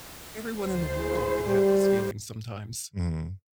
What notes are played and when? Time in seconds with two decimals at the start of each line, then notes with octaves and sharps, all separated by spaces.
0.58 D2 C5
0.96 E4 G#4
1.46 G3 G4
1.77 G4 C5